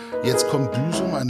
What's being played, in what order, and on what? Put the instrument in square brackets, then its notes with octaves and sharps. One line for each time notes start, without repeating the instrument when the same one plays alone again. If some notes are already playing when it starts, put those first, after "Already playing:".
Already playing: [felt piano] A#3
[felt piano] D#4 [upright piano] B4
[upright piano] A#4
[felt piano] D#4 [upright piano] G#4 B4
[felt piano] D#4
G#3
[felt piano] C#2 [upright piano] C#4 E4